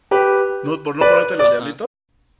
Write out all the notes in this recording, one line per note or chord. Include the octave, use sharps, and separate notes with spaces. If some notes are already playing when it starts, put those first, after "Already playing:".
G4 B4
B4 D5
D5